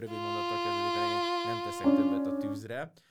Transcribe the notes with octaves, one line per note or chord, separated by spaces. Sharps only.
F4
C#4 D4